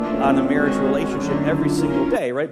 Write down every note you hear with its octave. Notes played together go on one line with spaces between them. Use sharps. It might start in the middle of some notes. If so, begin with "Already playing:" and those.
Already playing: E3 A3 A#3 D4 F4 A4
C#4
C4
D#3 G#3 C#4 F#4
D3 F#3 A3 C#4
D4
E4
F4
C#4 E4 F4 A#4
D#4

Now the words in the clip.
on a marriage relationship every single day, right?